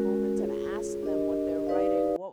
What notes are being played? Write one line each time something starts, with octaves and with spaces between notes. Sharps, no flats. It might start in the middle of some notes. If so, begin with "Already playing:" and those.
Already playing: G#3 C#4 F#4 A#4
F4 G#4 C#5
D4 G4 A#4 D#5
D#4 G4 B4 D5 F5